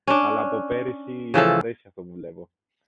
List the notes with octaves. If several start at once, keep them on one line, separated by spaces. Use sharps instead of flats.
C#4 D4
C#3 E3 F3 A4